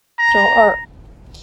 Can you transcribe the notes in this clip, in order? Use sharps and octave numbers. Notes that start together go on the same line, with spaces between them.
A#5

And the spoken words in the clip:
周二。